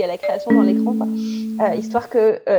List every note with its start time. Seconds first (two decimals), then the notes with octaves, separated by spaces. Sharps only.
0.23 D5
0.50 A3 C#4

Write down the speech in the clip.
y a la création dans l'écran, quoi. Euh, histoire que